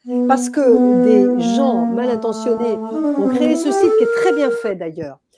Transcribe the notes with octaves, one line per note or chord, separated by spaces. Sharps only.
B3
C4
B3
A#3
A3
D#4
D4
C#4
C4
B3
E4
G4
A4
A#4